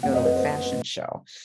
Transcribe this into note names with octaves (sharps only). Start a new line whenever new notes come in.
F#2 F#3 A3 C4 F#5
D#5
B4
C5